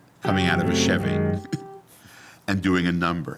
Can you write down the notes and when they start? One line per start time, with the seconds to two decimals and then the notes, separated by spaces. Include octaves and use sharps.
0.25 F#2 C#3 F#3 G4
0.61 F#2 C#3 F#3 A3 C4
1.00 F#2 D#3 G#3